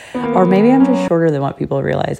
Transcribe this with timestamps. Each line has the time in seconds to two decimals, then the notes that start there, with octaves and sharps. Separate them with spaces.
0.14 D#3 B3
0.24 A#3
0.33 B3
0.46 D#3
0.80 F#3 C#4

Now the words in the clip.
or maybe I'm just shorter than what people realize.